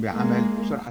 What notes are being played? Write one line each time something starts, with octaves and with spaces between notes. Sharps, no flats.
G#3 A#3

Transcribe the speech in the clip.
بعمل بسرعة